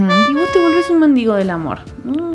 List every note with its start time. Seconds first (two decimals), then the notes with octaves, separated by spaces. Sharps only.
0.09 D5
0.35 C#5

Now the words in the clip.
Y vos te volvés un mendigo del amor.